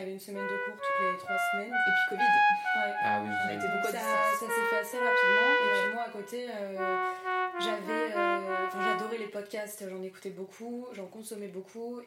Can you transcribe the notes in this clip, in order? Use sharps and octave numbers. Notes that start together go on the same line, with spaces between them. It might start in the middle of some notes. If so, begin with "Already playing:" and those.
B4
C#5
F5
F#5
G#5
F#5
G#5
F#5
F5
C#5
A#4
B4
F#4
F#4
F4
D#4
F4
F#4
F#4